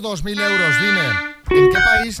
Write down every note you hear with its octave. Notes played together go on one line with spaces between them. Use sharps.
D4
F#4
F#5 G6